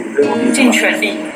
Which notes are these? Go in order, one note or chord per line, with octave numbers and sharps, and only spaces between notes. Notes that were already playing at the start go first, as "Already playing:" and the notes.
A3 A#3 D#4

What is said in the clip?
尽全力。